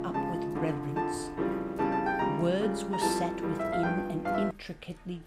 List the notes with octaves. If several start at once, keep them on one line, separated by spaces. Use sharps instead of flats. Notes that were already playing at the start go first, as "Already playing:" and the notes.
Already playing: C#2 C#3 F3
C#2 C#3 F3 A5
F2 D3 F3
F2 D3 F3 A5
F2 C#3 E3 G3
F2 C#3 E3 G3 A5
A5
G5
C#2 C#3 G3 A#5
C#2 C#3 G3
A#5
F2 E3 G3 A5
F2 E3 G3
E5
F5
G2 F3 G5
G2 F3 F5
E5